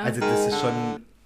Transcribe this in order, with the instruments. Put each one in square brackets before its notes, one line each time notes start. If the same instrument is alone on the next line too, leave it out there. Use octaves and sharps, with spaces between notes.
[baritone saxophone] D#3 [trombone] G#3
[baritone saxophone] D3